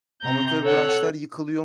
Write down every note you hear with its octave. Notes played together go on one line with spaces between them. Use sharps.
C3 A#5 G6
A4 C#5 F#5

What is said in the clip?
Amatör branşlar yıkılıyor.